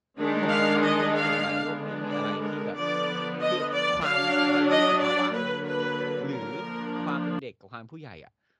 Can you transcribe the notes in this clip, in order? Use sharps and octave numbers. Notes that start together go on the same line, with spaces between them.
D#3 G#3 D4
F5
D#5
F5
D3 G#3 B3 D4
D5
A#4
D3 F3 B3 D5
D#5
D5
F#3 D4 F5
D#5
D5
D3 F#3 A#3 B4
B4
A#4
F3 A#3 D4